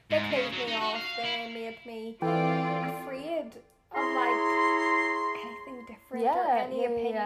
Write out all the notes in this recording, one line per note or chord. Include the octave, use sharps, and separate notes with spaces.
G#2
C#3
F#3
D#4
F#4
F5
E4
E3 C4 F4 A4 D5 G5
E4 G#4 C#5 A#5 C6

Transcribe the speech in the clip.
They closed me off. They made me afraid of like anything different or any yeah, yeah, yeah.